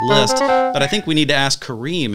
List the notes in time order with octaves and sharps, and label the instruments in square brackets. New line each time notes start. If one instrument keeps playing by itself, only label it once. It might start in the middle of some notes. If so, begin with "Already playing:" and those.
Already playing: [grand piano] A5
[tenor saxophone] G#3
C4
C#4
[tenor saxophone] C4 [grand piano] F#5